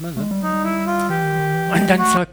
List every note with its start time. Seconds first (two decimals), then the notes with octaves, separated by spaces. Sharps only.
0.17 A3
0.20 G#3
0.31 G3
0.43 F#3 D#4
0.53 G3
0.64 E4
0.87 F4
1.10 E3 G4
1.24 D#3
1.35 E3
1.39 D#3
1.54 E3
1.68 F3
1.83 G#3
1.99 A3 F#4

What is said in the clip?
man. Ne? Und dann sagt